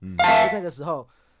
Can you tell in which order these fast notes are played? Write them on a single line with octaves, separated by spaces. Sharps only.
F5 A5 E5